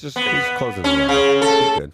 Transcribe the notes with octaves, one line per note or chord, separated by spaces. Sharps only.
B3
C#4
C#3
A4